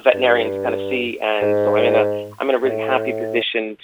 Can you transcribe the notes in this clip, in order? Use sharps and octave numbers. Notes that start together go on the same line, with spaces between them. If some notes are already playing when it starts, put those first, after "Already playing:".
G2
G#2
G#2
A2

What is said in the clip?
veterinarian to kind of see, and so I'm in a I'm in a really happy position